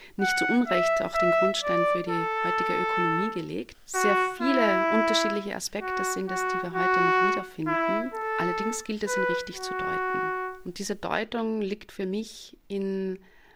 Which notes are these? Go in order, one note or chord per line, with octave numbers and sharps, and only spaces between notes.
F#5
E5
E5
D5
A4
F#4
E4
F#4
F#4
F#4
E4
A4
B4
F#4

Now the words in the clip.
nicht zu Unrecht auch den Grundstein für die heutige Ökonomie gelegt. Sehr viele unterschiedliche Aspekte sind es, die wir heute noch wiederfinden. Allerdings gilt es, ihn richtig zu deuten. Und diese Deutung liegt für mich in